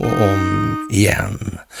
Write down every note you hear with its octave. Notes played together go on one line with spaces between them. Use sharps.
D#4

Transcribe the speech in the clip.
och om igen.